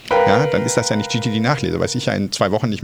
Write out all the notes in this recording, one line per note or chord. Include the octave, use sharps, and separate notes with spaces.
A#4 B4 F5 G5 B5